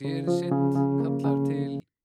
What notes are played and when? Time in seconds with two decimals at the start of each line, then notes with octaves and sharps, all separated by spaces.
0.05 C#3
0.27 F3
0.51 C#3
0.75 C#3
1.00 A#3
1.24 C#3